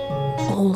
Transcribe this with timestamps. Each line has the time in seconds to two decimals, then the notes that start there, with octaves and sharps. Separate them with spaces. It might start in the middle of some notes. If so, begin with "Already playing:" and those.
Already playing: C#4
0.10 C#3
0.28 B2
0.38 D#4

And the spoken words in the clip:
all